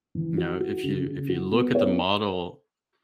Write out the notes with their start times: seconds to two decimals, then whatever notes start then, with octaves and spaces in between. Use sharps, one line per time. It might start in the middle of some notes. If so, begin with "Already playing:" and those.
0.15 E3
0.38 F#4
0.60 F#4
0.83 C#3
1.06 C#3
1.29 F#4
1.52 B3
1.75 C#5